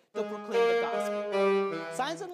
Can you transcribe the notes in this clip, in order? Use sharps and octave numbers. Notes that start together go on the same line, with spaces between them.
G#3
A#3
G#3
G3
E3